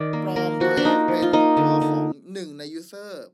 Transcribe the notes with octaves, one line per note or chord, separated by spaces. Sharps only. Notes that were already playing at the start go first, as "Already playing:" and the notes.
Already playing: D#3 D5
A#3
A#3 A#4
F3 F#4
D4
A#3 D#4
F3
F4
A#3 D#4
D3
D3